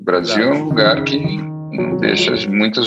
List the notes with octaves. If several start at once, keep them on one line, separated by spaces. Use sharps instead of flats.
F3
D#3
C#3
D#3
C#3
D#3
F#3
F#3
G#3
F3
F#3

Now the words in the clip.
Brasil é um lugar que não deixa muitas